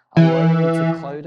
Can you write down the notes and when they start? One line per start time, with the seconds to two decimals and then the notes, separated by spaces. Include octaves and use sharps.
0.17 E3